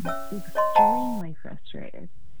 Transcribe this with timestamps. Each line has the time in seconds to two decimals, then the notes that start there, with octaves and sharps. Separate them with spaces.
0.05 C#4 C#5 E5 E6
0.55 C#5 D#5 C6
0.75 C5 D#5 F#5 G5 A5 A#5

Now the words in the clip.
extremely frustrated